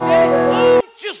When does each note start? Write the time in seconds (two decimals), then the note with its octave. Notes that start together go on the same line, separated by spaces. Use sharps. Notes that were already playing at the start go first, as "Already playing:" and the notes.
Already playing: B2 E3
0.09 E5
0.31 C#5
0.52 B4